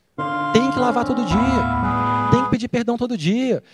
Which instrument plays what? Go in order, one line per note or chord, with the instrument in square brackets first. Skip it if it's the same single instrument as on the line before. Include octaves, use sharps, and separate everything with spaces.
[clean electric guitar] D3 [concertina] F5 C6
[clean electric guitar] D3 [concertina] C4 C#4
[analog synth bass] D#2 [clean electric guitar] A2 B3 [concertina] E5 F5
[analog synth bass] G3 [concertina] G#4 B4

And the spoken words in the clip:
Tem que lavar todo dia. Tem que pedir perdão todo dia.